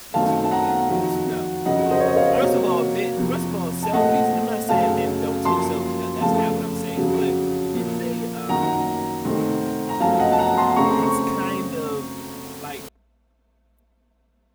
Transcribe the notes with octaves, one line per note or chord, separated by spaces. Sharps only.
F#2 D#3 A3 C4 F5 A5
A5
F#5 A#5
F2 D#3 F#3
F2 C#3 F#3 D#5 F#5
C5 D#5
C#5
D#5
C#5 F5
C3 F#3 A#3
F2 C3 F3
A5
A#2 A3 C4 D#5 F#5
F#2 C#3 A3 F5 A5
F#2 F3 A#3 A5 C6
F2 C#3 A3 F5 A5
F2 C#3 F#3
A#2 F3 A#3
F#2 D#3 A#3 F#5 A#5
C3 D#3 A3 C4
A#5
F#2 F3 A3 C4 F5 A5
D#5 F#5
A5
F#5 A#5
A5 C6
C#3 A3 C4 A#5 C#6
C#6